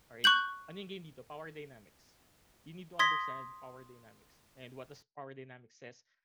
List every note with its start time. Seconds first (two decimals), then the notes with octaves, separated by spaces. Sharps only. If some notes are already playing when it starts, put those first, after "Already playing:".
0.24 C#6 F#6 G6 F#7
2.99 C6 D#6 G#6 A#6 B6